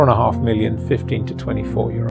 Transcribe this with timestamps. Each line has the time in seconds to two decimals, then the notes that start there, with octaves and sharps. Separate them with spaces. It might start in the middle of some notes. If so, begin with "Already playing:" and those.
Already playing: F2 C3
0.22 A#3
0.63 F2 C3
1.45 C2 A#2 C4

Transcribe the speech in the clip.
and a half million 15 to 24 year